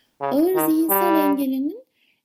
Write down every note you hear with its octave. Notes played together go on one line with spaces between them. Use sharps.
C#3
D#3
G3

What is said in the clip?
ağır zihinsel engelinin